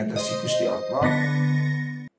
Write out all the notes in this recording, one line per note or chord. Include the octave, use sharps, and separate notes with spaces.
C5 D#5
D3 B3 A6 A#6 C#7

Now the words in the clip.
atas Gusti Allah